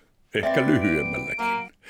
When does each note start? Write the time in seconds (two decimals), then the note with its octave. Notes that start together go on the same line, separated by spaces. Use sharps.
0.43 B3 C4 D5 E5 A6
0.81 D7
1.39 F#3 A#3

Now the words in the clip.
ehkä lyhyemmälläkin.